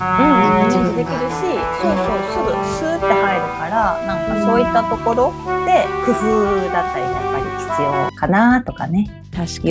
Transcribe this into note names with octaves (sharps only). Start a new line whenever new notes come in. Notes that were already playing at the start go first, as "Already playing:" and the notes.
Already playing: F#3
E3
D3
E3
F#3
E3
F#3
G3
A3
G3
G3
B3
E4
F#4
G4
E4
F#4
G4
F#4
F#4
F#4
G4
F#4
E4
F#4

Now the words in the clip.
うん。なんかイメージできるし、そうそうすぐスーって入るからなんかそういったところで工夫だったりがやっぱり必要かなとかね確かに。